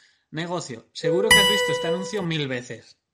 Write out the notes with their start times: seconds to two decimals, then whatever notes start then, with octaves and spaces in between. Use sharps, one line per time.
1.03 B4
1.31 B5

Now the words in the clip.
negocio, seguro que has visto este anuncio mil veces.